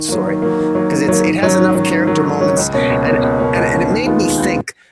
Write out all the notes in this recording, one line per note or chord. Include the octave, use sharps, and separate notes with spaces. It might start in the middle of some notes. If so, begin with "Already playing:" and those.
Already playing: D#3
F#3 A#3
D#3
F#3 A#3
D#3
F#3 A#3
D#3
F#3 A#3
G#2
D#3 F#3 C#4
G#2
D#3 F#3 C#4
G#2
D#3 F#3 C#4
G#2
D#3 F#3 C#4
C#2
B2 A#3 C#4
C#2
B2 A#3 C#4
C#2
B2 A#3 C#4
C#2
B2 A#3 C#4
D#2
D#3 G#3 B3 F4
D#2
D#3 G#3 B3 F4